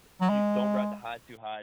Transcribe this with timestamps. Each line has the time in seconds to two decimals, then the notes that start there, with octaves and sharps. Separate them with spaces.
0.21 F#3
0.30 G#3